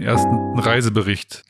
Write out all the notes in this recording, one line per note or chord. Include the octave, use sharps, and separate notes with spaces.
G2 G3 C4 E4 G#5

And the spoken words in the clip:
ersten Reisebericht.